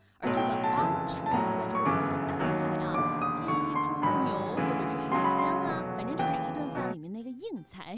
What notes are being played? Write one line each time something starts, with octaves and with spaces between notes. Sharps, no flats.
B1 A2 F#3
G5
A5
F#1 F2 C#3 E3 A5
A5
A#1 A2 F#3 A#5
C#6
G1 F#2 C#3 E3 D6
D#2 D#3 F#3
E1 D#2 D3 D6
D#6
E1 D2 D3 C#6
C6
A1 G#2 D#3 F#3 B5
D2 C#3 E3
C#2 C#3 F#3 C6
B5
C6
F1 E2 B2 F#3
D#2 C#3 E3 G5
B2 F#3